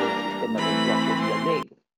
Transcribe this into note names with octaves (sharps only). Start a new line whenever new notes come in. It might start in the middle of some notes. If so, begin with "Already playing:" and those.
Already playing: E3 G3 A#3 D4 A#5
E3 A3 C4 B5
C6